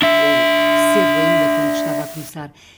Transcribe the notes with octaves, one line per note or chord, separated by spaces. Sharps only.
D4 E5